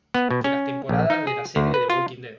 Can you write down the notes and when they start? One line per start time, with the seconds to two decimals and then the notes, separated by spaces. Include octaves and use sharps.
0.14 B3
0.31 B2
0.44 C#4
0.89 A#1
1.10 D#4
1.27 G#4
1.56 D2
1.74 B4
1.90 F4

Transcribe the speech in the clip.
que las temporadas de la serie de Walking Dead.